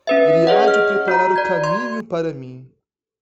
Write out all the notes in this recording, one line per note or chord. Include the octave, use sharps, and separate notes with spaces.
C#4 B4 E5
G#4 C#5 D#5 F#5
F6
F#4 A#5
D5 G#6
C6 G#6